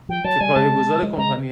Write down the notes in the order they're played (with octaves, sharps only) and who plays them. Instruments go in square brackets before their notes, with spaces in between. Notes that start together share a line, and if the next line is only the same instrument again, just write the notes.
[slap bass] F3 [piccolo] G5
[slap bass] F#3 [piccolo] A5
[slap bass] G3 [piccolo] G#5
[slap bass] G#3 [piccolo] A5
[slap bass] G#3
[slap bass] G#3 [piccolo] A#5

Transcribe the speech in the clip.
که پایه‌گذار کمپانی